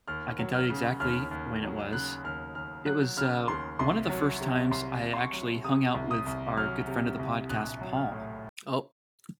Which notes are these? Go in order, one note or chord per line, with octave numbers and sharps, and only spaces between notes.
D#2 F6
F#3
F6
C#3
D#2 F6
D#2
F#3
C#3 F#6
D#2 F6
D#2 F6
F#3 F#6
C#3 F6
D#2 C6
C2 C6
F#3
C3
C2 C6
C2
C6
C#6
F#3
C3 D#6
C2
D#6
C2
F#3 F6
C3
C2
A#1 F#6
F#3
F6
A2